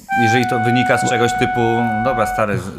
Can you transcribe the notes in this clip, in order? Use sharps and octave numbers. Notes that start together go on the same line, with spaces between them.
G5
F#5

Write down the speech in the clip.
jeżeli to wynika z czegoś typu, dobra stary,